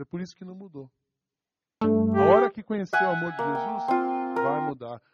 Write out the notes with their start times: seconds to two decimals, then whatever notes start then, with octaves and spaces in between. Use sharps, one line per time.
1.81 G2 A3
2.14 G4
2.93 E5 F#5 G#5
3.39 A#3
3.55 G5
3.88 C4 F4
4.36 A#4